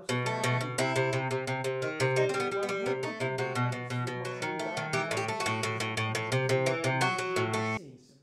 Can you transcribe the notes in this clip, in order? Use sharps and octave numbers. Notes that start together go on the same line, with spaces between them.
B2
A3
B2
B2
C3 E4
C3
C3
C3
C3
C3
D#3
C3
G3 D#4
G3 C4
B3
G3
B3
G3
C3 B3
A3 D#4
C3 E4
C3 F#4
B2
B2
B2
B2
F#3
D#3
A3
D#3
E3 G4
A2
G4
A3
F#4
A2
A2
A2
A2
A2
C3
C3
E3
C3
F#3 F#4
F#3
A2
A3